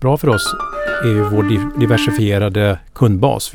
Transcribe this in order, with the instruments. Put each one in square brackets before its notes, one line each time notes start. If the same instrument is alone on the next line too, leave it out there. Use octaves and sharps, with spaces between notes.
[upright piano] F6
D#6
D6
[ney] D5 [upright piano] D#6
[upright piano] F6
F#6
[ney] G#4
D4
D4
D4
[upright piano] G6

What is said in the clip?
bra för oss är ju vår diversifierade kundbas.